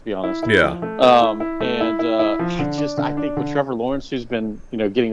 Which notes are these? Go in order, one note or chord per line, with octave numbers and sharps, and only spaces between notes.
E4
E4
F3
A3
A3
E4
E4
A3
E4
E4
E4
F3
D3
D4
D3
D4
D3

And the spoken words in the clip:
be honest. Yeah. Um, and uh, I just, I think with Trevor Lawrence, who's been, you know, getting